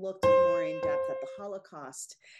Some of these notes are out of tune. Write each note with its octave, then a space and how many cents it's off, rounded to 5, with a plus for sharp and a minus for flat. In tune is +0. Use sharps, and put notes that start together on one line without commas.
C5 +15
C5 +15